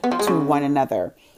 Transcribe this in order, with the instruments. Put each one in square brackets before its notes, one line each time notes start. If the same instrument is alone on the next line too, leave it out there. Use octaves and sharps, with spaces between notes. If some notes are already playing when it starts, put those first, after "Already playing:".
[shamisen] B3
F3
G#3
C#3